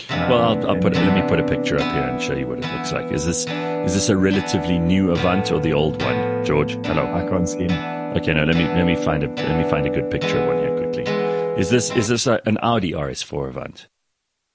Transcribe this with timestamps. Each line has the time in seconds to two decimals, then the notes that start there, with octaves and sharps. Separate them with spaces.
0.09 C3 E3 B3 D4
0.94 C3 E3 B3 D4
1.78 E3 B3 E4
2.62 E3 B3 E4
3.47 E3 B3 D4
4.31 E3 B3 D4
5.15 A2 F3 B3
6.00 A2 F3 B3
6.84 E3 B3 D4
7.69 E3 B3 D4
8.52 E3 B3 D4
9.37 E3 B3 D4
10.21 E3 G#3 B3
11.06 E3 G#3 B3
11.90 G#3 C4 E4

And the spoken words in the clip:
Um, Well, I'll, I'll put. then, Let me put a picture up here and show you what it looks like. Is this is this a relatively new Avant or the old one, George? Hello. I can't see him. Okay, no. Let me let me find a let me find a good picture of one here quickly. Is this is this a, an Audi RS4 Avant?